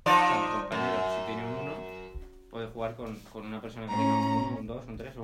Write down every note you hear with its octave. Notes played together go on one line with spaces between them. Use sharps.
F3 D#4 D5
F#2
A2 C#4 A#5